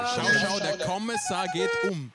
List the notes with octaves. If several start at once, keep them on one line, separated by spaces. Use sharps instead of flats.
G#6
G#5
F#5
G#5
F#5
A#4